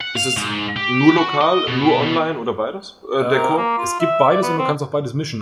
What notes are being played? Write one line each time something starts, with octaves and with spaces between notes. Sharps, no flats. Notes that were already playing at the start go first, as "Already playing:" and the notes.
F#5
F5
G#2
G4
F#4
D#5
B2
B2
A#4
A#3
F4
E5
D5
B3
C4